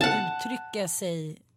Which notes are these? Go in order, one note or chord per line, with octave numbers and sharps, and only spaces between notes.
F#5 A5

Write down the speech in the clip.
uttrycka sig